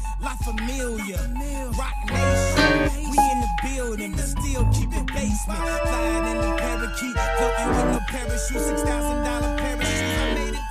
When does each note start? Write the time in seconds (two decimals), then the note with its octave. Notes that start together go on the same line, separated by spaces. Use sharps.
2.09 F#2 C#5 F5
2.57 D3 D4 D#4 G4 C#5 D#5
3.18 G#5
4.13 C#3
4.37 D#1
4.59 G#1
4.81 B3
4.96 C4
5.17 G#3
5.58 E4 D5 E7
6.70 F6
7.14 A#4 E5 G5
7.63 D3 D#3 F#3 B3 D4
8.22 A4 D5
8.55 D4 D#4 G#4 A#4
9.06 D2
9.82 F#2 A#3 D#4
10.28 A3 F#4 A4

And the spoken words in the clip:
La Familia, Roc Nation. We in the building, but still keep it basement. Flying in the parakeet, floating with no parachute. Six thousand dollar pair of shoes. I made it